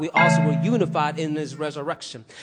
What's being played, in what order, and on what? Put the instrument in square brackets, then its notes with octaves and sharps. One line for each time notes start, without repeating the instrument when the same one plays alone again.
[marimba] C#3 E3 A3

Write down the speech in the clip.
We also were unified in his resurrection.